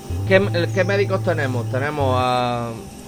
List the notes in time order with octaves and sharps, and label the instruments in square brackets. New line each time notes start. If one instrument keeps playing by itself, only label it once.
[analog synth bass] F2
G2
A2
A2
G2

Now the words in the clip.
¿qué, qué médicos tenemos? Tenemos a,